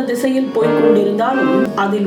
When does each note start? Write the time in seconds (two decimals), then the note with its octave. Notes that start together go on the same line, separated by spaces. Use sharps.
0.60 D#3 A#3 D4
1.29 C4 G4 C5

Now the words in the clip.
திசையில் போய்க் கொண்டிருந்தாலும் அதில்